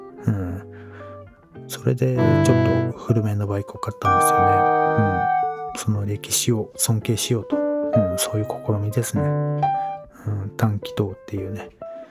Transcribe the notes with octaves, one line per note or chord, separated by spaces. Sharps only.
G2 D3 E4
B2
D#3 F#5 G5 D6
D4
D#5
D3
G5